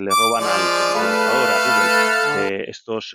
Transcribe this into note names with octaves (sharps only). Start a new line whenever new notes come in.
D6
F3 G#3 D5
A3 A4 B4 F5
D3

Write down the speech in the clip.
le roban al principal buscador, a Google, estos,